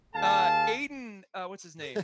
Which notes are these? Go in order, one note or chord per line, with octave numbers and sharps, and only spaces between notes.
D#2 G#4 F5 A5